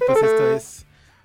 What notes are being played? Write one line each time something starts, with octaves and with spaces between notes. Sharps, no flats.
B4
C4
A4
A3